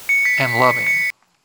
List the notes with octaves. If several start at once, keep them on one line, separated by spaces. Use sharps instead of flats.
C#7
B6
C#7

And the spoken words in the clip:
and loving.